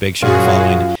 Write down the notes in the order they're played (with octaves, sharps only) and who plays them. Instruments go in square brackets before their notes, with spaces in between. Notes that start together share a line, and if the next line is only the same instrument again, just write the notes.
[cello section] F#2 [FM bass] A#2 [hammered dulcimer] F4 [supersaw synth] F#4 G#4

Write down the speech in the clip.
Make sure you're following